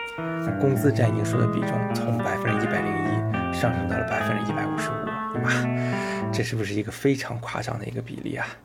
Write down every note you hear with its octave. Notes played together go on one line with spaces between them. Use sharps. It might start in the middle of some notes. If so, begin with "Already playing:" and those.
Already playing: A#4
E3
G2
A2
E3
G#3
G3
A#2
G3
G#3 G4
F#4
F4
E3 F#4
A2
F2 G4
F2
A3
G4
G#2 G#4
D#3
A3
A3
B2
A3
G3
A2